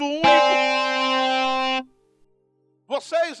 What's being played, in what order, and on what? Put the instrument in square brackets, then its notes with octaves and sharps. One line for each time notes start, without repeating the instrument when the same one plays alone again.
[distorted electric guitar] C4 [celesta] D5 G#5